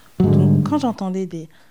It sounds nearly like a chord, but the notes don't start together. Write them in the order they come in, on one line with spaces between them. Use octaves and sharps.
F#3 G#2 D3 G3